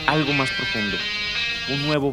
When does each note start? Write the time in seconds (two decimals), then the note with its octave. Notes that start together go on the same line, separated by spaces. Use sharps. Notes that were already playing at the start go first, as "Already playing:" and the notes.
Already playing: D#3
0.27 G3
0.99 G#3
1.35 A#3